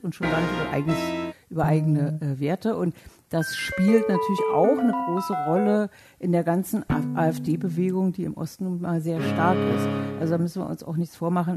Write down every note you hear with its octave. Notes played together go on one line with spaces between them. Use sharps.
B1 F3 G#3 A3 D#4 F4 A#4 B6
F2 F3 D#4 E4 E5
D#3
G6
C7
C#5
A4
B5
A4
C4
F5
B5
E6
F#5
B4
D3 B3
G#2 C#3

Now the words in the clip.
und schon gar nicht über eigenes über eigene äh, Werte. Und das spielt natürlich auch eine große Rolle in der ganzen AfD-Bewegung, die im Osten mal sehr stark ist. Also da müssen wir uns auch nichts vormachen.